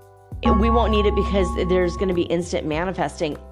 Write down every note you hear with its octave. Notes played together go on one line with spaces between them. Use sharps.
C2 A#3 G#5 C#6